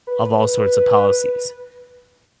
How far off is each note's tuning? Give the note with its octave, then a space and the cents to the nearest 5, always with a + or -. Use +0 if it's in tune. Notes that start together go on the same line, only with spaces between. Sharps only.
B4 -5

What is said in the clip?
of all sorts of policies.